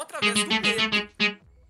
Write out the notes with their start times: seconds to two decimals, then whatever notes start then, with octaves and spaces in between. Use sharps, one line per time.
0.22 G#3
0.36 G#3
0.50 A3
0.64 G#3
0.78 A3
0.92 G#3
1.20 G#3